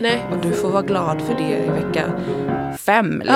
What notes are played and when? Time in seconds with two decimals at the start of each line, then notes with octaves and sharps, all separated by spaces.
0.09 C2
0.29 F3
0.49 G#3
0.68 C#3
0.89 F1
1.08 D#3
1.28 C4
1.49 G#3
1.68 F#1
1.88 F3
2.09 F#1
2.27 C#3
2.48 C#2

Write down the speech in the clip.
Nej. Och du får vara glad för det i vecka fem Ja.